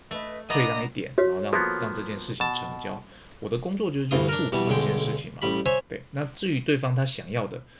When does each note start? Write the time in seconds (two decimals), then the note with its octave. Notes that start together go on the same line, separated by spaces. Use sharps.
0.11 A3 B4 D#5
0.50 B3 D4 D#5 E5 A#5 D6
1.18 F#4 C#5
1.53 F3 A#3 B3 A4
2.40 B2 A5
4.11 D2 G2 E3 C6 D#6
4.29 D4 A#4
4.52 B2 E3 G3
4.68 B1 D3 G#3 G5
5.42 A1 G3 B5
5.66 C5 C#5 E5 G#5